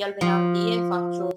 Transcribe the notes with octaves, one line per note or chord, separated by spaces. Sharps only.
F3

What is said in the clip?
al venerdì e faccio